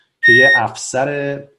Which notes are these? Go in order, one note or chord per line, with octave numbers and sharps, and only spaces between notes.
A#6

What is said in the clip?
که یه افسر